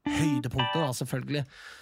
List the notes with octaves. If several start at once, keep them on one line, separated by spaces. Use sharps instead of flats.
D4
D5 G5 A5 B5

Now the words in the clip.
høydepunktene, da, selvfølgelig.